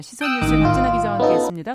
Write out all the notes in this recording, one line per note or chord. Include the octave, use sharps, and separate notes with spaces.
G5 D#6 E6 F#6
A1 D#3 D#5 D6
F4
B3 C#4 D#4 A4